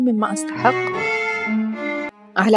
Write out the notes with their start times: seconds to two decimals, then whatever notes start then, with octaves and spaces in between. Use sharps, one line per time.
0.19 D#4
0.55 B2 F#4
0.94 A4 F5
1.44 A3
1.74 D4 F4